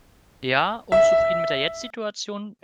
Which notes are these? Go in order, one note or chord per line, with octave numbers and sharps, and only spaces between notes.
E5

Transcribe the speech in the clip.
Ja, unzufrieden mit der Jetzt-Situation, Ja.